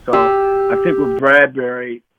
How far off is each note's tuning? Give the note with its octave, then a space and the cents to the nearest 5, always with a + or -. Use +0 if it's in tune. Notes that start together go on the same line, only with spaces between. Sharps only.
G4 +0 E6 +0